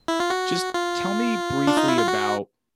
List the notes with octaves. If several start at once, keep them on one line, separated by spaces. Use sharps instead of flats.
E4
F4
F#4
F4
D4
D#4
E4
F4
F#4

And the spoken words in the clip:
just tell me briefly about